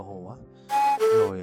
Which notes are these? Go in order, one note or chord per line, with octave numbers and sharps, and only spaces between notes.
G#5
A4